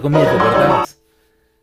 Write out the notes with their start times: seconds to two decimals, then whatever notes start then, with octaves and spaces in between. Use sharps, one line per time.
0.12 C#4 F#4 A#4 B4 D#5
0.25 F2 F#3 G#6 A#6
0.40 D5 F#5 G#5 C6 D6 E6
0.52 F3 G3 D#4 C#5 D5
0.68 F#5 A5 A#5 C#6 D#6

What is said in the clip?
comías, lo guardabas.